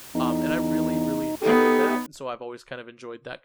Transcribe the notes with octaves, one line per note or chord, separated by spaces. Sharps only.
E2 D#4
B3 D#4 G4 A4